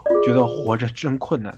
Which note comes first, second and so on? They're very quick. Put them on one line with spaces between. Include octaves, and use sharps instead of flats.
D5 F4 G#4